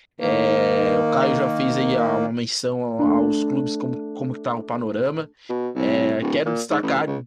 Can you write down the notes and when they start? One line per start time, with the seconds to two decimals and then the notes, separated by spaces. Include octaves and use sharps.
0.21 D#3 A#3
2.99 A3 D4
5.49 B2
5.75 C2
6.22 D1
6.46 A#2
6.70 G#2
6.82 A1
7.07 C#2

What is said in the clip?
É, o Caio já fez aí uma menção aos clubes, como, como está o panorama. É, quero destacar